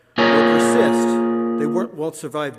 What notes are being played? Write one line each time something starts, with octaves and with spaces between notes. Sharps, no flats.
A#3 F4 G#4 A#4 C#5